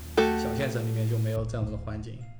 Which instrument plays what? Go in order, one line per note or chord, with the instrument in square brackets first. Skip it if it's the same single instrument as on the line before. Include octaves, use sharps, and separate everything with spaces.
[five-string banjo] A3 F#4 G4 A4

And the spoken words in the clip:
小县城里面就没有这样子的环境。